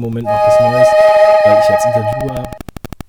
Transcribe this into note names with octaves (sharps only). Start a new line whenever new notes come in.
D#5 G#5